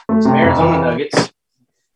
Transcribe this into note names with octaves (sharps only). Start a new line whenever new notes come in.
A3
C3
F2
E3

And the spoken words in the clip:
some Arizona nuggets.